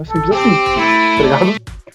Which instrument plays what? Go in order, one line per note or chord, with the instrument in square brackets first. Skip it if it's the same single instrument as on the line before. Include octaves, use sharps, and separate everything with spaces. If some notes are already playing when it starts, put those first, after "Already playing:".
[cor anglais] A4
[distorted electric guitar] C4 [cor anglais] G4
[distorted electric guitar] A3 [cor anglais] E4
[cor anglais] D4